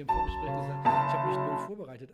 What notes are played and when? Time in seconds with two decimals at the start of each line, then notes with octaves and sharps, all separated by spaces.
0.08 F#2 A5
0.46 C#3
0.85 F#1 A5
1.24 F#3